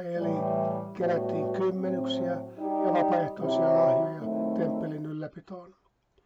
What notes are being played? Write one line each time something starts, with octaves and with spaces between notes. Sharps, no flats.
A2 E3 G3
A2 G3 B3 F#4
A2 F#3 C4
G3 D#4 G4
C3 F#3 C4 E4 G4
D#3 F#3 A3 C4 E4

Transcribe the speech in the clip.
eli, kerättiin kymmenyksiä ja vapaaehtoisia lahjoja temppelin ylläpitoon.